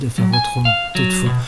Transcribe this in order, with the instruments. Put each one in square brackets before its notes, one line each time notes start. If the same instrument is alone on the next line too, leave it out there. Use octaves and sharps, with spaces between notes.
[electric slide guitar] F#3
G#5
F5
F#3
B2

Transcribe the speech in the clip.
de faire autrement. Toutefois,